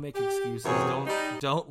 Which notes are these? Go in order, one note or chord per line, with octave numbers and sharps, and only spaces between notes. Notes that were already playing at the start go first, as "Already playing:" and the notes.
G4
F#2 C3 E3 G#4 C#5
G3 D#4